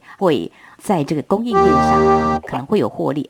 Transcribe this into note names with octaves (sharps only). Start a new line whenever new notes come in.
D#2 G4